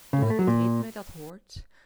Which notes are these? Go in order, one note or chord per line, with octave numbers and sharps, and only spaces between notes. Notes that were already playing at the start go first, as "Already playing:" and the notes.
C#3
A2
A3
F#3
A#2